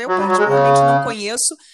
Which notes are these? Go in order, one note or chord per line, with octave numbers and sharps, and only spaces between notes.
F#3
G3
F#3
G#3
C#3